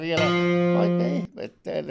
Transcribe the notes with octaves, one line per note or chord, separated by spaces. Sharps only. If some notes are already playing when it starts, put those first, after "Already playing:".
F3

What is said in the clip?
vielä, vaikka ihmettelin,